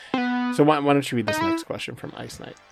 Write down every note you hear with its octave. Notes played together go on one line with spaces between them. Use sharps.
C4
B3
D#4
E4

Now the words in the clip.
so why, why don't you read this next question from Ice Knight?